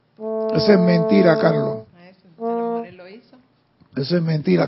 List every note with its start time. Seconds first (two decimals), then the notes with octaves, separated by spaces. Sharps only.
0.21 A3
2.41 A#3